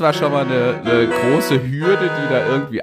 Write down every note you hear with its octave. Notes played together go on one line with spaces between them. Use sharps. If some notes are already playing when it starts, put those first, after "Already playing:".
D#3 F3 F#3
E2 E3 E4 F4
F#3 B3 E4 B4
D#3 D#4 G#4 A#4 B4